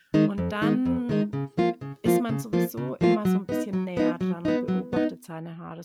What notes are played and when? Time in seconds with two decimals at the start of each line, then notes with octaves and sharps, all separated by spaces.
0.14 D#3 G#3 D#4
0.38 F2
0.62 D#3 G#3 D#4
0.85 F2
1.09 D#3 G#3 D#4
1.33 C#3
1.57 F3 A#3 F4
1.81 C#3
2.05 F3 A#3 F4
2.29 C#3
2.53 F3 A#3 F4
2.77 C#3
3.01 F3 A#3 F4
3.25 F#3
3.49 B3 D#4
3.73 F#3
3.97 B3 D#4
4.21 F#3
4.45 B3 D#4
4.68 F#3
4.93 B3 D#4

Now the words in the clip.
Und dann ist man sowieso immer so ein bisschen näher dran und beobachtet seine Haare.